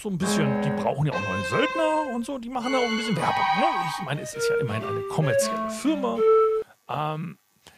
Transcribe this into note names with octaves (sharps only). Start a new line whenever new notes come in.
E2 G#3 C4 C#5 G6
C5
A4 C#6 F#6 C7
G5 G#5 A#5 B5 C#6 D#6
D#5
A#4
A3
G4
C#5
A3
G3
A4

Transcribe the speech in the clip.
so ein bisschen, die brauchen ja auch neue Söldner und so, die machen da auch ein bisschen Werbung. Ne? Ich meine, es ist ja immerhin eine kommerzielle Firma. Ähm,